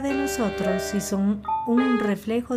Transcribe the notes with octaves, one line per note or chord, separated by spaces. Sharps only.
G2 G4
D#5 E5
A5 D#6
G#4 A4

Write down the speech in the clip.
de nosotros y son un reflejo